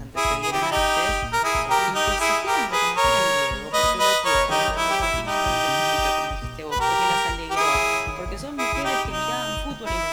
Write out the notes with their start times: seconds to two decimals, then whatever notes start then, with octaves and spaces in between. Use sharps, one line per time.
0.16 E4 G#4
0.42 G#4
0.52 G4
0.62 E4
0.72 D#4 G4
1.33 A#4
1.44 E4 G#4
1.69 G4 A#4
1.95 D#4 G4
2.10 G4
2.20 E4 G#4
2.46 G4 A#4
2.72 G#4 B4
2.97 A#4 C#5
3.73 B4 D#5
3.99 B4 D#5
4.25 A#4 C#5
4.50 D#4 G4
4.76 E4
4.90 G4
5.01 E4
5.27 D#4 G4
6.71 B4
6.80 G4 A#4
7.50 G4
7.56 E4 G#4
8.58 E4 G#4
8.74 E4
8.84 D#4 G4
9.10 D#4
9.86 E4